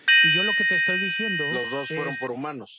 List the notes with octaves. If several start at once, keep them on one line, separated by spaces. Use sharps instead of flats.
G6 A#6 D#7 F#7